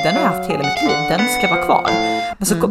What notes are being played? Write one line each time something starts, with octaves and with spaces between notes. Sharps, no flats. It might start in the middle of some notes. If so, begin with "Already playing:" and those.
Already playing: C#4 F5
F#3
G#4
F#5
F5
D3 F#5
B3 F#5
F3
A2 F5